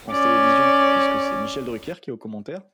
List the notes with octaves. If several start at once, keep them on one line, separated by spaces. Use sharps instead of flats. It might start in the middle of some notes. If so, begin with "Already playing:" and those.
C#4 D5